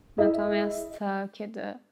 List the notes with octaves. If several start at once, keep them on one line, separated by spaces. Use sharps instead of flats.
E4 G#4 D#5 E5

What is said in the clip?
Natomiast e, kiedy